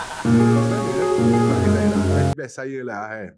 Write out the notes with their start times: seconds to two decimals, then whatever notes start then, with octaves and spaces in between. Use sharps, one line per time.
0.25 A#2
0.40 G#4
0.56 C#4
0.71 G#4
0.87 F#3
1.02 G#4
1.18 A#2
1.33 G#4
1.48 F#2
1.64 G#3
1.79 G#3
1.95 F#2
2.10 C#3